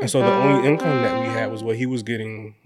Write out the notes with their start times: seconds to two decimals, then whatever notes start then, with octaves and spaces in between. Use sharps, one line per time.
0.20 G3
0.79 C4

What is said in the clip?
and so the only income that we had was what he was getting.